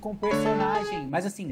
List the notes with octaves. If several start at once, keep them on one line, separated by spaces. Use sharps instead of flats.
B5
D3 A3 D4 C#5 C#6
A4 A5
A4 A5
G#4 G#5